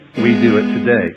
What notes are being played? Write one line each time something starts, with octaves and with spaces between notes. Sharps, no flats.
G#3 B3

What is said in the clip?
we do it today.